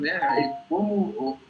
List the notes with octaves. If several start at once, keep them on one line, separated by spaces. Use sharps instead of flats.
G#5
A#5
F5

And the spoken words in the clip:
né? Como,